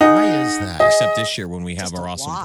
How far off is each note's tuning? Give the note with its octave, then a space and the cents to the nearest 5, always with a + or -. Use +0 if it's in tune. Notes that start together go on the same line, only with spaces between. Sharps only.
D#4 -10 G#4 +0 F#5 +0
G#4 +0 D#5 +15